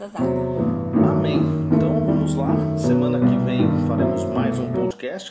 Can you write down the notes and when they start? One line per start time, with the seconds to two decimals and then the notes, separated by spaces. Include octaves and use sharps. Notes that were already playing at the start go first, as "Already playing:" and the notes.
0.18 E2 C3 F#3 C4
0.56 A1 G2 E3 B3
0.93 A1 G2 D#3 F#3 A3
1.32 F#1 F#2 D#3
1.70 F#1 E2 D#3 A3
2.08 E2 D#3 G3
2.45 F#2 D#3 A3
2.83 B1 B2 F#3 B3
3.22 C2 B2 G3 B3
3.59 G1 G2 D#3 G3
3.98 F#1 F#2 F#3 C4 E4
4.36 C2 B2 A3
4.74 F#3